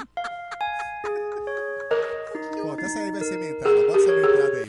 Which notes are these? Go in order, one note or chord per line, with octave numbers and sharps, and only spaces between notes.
F5
G#5
G#4
C#5
A#4 D#5
D#4
D#4
A#4
G#4 A#4
G4
C#5
G#4